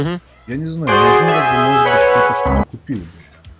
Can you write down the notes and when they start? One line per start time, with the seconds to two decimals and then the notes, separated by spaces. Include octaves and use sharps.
0.87 F#4 G#4 C5 D5 C6
1.28 G#4 E5 G#5 E6 G6
1.85 B4 C#5 F#5 G#5
2.45 C#2 B6